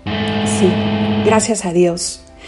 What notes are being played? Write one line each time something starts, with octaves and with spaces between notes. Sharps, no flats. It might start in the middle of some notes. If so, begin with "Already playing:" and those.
G#2 A3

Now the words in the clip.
Sí, gracias a Dios.